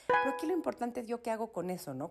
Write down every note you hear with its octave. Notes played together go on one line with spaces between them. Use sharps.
B4 G#5